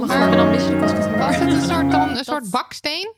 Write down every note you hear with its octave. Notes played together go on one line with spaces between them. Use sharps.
F#2 C#5
D#5
D#3 C#5
F#2
D#3
G#2 D#5
D#3
D#5
F2 F5
C#3
F2
C#3
F#5